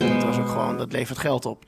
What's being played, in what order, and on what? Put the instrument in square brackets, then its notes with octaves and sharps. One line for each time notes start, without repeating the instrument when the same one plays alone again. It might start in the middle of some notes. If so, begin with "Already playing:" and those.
[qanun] B2 G#3 B3 C5